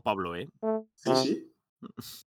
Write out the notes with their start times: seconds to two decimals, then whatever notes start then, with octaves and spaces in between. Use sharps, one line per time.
0.63 A3
1.07 C3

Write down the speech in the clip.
Pablo, ¿eh? Sí, sí.